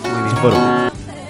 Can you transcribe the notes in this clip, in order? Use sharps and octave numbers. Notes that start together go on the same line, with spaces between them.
C#4 F#4
D#3 C#5
B2 C#4 F#5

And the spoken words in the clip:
muy bien. se fueron. sí.